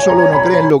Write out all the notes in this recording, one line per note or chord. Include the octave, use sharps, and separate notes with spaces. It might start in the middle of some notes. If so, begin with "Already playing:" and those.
Already playing: C#5 F5 G#5
A#5
B5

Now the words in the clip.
solo no creen lo